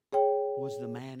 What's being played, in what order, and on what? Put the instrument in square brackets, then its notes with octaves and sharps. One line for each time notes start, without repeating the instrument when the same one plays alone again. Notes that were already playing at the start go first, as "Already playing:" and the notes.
[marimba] G#4 C#5 G5